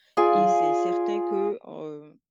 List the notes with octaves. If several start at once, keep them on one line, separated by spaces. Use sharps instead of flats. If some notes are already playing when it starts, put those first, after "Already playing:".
F4 G#4 D5 G#5